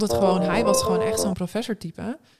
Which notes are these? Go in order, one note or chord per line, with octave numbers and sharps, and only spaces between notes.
A#2
G3
D#3
E2
C5
A3
F2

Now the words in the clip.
het gewoon, hij was gewoon echt zo'n professortype.